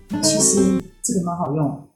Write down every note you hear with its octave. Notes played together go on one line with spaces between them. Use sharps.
D4
D3 D#4
C4 F#4
C4